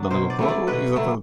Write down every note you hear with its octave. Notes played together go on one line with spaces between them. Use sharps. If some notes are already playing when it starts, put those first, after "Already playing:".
Already playing: F#3 D4
B2 C5
D5
F#3 A3 E4
D5
B2 B4
F#3 A3 E4